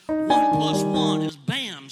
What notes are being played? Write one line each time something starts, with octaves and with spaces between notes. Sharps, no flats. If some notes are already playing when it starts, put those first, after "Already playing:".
D#4
D4 G#5
D#3
G3
D#3